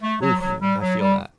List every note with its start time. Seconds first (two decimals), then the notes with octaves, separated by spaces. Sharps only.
0.01 A3
0.21 F#3
0.41 F#3
0.61 G3
0.81 F#3
1.00 G3